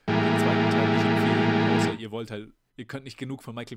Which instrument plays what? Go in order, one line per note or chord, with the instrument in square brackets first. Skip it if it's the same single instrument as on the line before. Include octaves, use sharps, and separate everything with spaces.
[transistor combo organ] A2 E3 G3 G#3 A#3